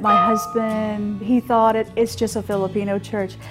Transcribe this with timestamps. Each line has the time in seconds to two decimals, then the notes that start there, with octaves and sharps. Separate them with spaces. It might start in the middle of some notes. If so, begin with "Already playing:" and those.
0.06 A#4 F5 A5 A#5 D#6